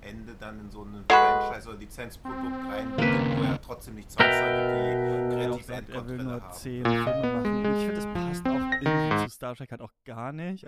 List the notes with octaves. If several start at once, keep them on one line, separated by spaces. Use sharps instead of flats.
G#3 F#4 A4 B4 F#5
C4
D#2 C#3 A#3 B4
B2 A#4 B4 E5 G5 A#5
A#2
D#5
B3
G#3
G#3
F3
C4
A#6
D#3
G#2